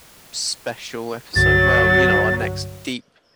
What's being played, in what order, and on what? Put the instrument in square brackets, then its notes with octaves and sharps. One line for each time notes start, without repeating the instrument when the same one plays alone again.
[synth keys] C2 G2 D3 [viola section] F#3 [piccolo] A6